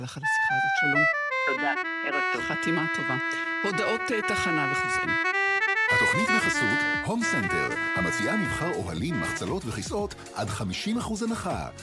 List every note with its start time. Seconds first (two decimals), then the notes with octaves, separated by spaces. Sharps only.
0.24 A5
0.50 G5
0.77 F#5
0.95 E5
1.13 D5
1.31 C5
1.57 D4
1.76 F#4
1.84 E4
2.11 F#4
2.38 E4
3.45 E4
3.72 F#4
3.99 F#4
4.11 E4
4.23 F#4
5.07 E4
5.24 F#4
5.33 G4
5.61 A4
5.67 G4
5.75 A4
5.88 B4
6.14 C5
6.28 F#4
6.41 E4
6.54 D4
7.22 E4
7.42 G4
7.48 F#4
7.69 D4
7.75 E4
9.10 E4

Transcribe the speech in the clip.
לך על השיחה הזאת, שלום. תודה, ערב טוב. חתימה טובה. הודעות אה, תחנה וחוזרים. התוכנית בחסות הום סנטר, המציעה מבחר אוהלים, מחצלות וכיסאות עד 50% הנחה.